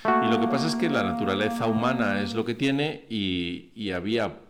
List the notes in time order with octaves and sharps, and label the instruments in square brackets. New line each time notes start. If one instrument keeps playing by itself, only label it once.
[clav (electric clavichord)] A3 F#4 [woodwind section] A#3